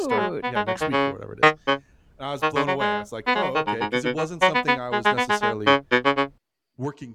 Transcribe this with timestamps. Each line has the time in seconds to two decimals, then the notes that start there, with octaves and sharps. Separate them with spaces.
0.10 B3
0.18 G#3
0.43 B3
0.56 G#3
0.68 F#3
0.81 D#3
0.93 C#3
1.43 D#3
1.68 C#3
2.42 D#3
2.56 C#3
2.67 F#3
2.80 G#3
3.27 B3
3.35 G#3
3.43 F#3
3.55 D#3
3.67 G#2
3.81 G#2
3.93 B2
4.05 B2
4.18 D#3
4.42 F#3
4.54 B3
4.68 B3
4.92 G#3
5.05 G#3
5.17 B3
5.29 G#3
5.42 G#3
5.67 C#3
5.91 B2
6.05 C#3
6.17 C#3